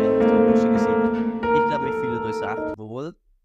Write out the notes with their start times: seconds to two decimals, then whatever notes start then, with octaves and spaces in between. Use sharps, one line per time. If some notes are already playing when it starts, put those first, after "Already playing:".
Already playing: A3 C4 D#4
0.20 A#3
0.37 A#3
0.48 A3
0.75 A#3
1.43 A#4
1.83 A4
2.10 A4
2.57 D#4